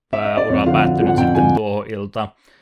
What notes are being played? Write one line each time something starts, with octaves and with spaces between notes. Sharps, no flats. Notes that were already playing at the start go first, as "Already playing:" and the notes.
E5
D#5
D5
F2 C#5
D3 F3 F5
F2
D3 F3
F#5
F2 G5
D3 F3 G#5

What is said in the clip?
ura päättynyt sitten tuohon iltaan.